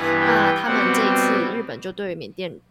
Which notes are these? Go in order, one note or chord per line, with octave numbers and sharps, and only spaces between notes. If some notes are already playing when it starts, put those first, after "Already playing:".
Already playing: G2 E3 B3
G5
B2 G3 C4 F#5